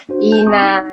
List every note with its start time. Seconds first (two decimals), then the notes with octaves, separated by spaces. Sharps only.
0.09 D4 F#4 C5
0.32 A5 G6
0.47 C4 C#6 D#6
0.62 D#4